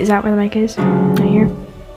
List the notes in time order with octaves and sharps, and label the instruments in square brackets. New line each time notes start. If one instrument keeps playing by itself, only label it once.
[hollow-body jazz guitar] D2 G2 C#3 F3 F#3 G#3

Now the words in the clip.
Is that where the mic is? Right here?